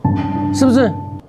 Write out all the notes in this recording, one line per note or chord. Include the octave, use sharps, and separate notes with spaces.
G2 A5
D4
D4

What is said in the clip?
是不是？